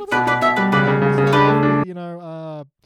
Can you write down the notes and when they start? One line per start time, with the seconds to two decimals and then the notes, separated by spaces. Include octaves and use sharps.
0.11 B2 B4 D5
0.27 B2 B4 D5
0.41 B2 C#5 E5
0.57 G3 B4 D5
0.72 C#3 B4 D5
0.87 C#3
1.02 C#3
1.18 C#3
1.27 C#5
1.33 D4 G4 B4
1.47 A3
1.63 D4